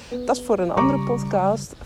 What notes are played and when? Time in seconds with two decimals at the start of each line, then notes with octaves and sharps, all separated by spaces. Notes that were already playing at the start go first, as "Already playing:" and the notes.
0.11 B3
0.77 C#3 G3 A#5 C#6 D6